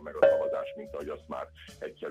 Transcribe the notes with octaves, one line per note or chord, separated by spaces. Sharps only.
C#5 D#5